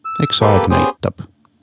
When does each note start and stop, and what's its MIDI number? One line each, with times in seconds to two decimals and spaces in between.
0.05 0.37 88
0.41 0.66 58
0.41 0.66 67
0.41 0.66 69
0.41 0.66 71
0.71 0.90 59
0.71 0.90 61
0.71 0.90 67
0.71 0.90 68
0.71 0.90 72
0.71 0.90 87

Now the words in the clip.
eks aeg näitab.